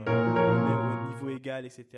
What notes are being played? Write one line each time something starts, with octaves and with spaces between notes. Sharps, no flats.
A#2 A#4 C#5
F3
A#4 C#5
A#2
A#2